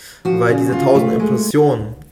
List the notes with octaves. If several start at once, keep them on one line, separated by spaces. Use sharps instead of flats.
F3 F#4
C#3
F4
A3
G#3